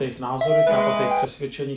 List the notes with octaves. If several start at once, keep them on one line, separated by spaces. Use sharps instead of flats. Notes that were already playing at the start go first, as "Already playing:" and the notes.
E5
G#3 B4
G5